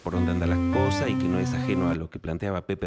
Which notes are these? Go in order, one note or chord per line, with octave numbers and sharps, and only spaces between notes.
F2 B3
F2 C4
G2 D4
C3 C4
C3 B3
C4